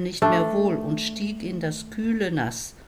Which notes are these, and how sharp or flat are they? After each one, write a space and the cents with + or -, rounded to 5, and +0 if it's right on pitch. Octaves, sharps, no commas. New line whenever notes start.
A3 +0 D4 +0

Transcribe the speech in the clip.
nicht mehr wohl und stieg in das kühle Nass,